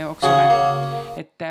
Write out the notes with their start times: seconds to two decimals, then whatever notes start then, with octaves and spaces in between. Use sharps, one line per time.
0.23 C#3 F#4 G#4 C#6
0.50 A#3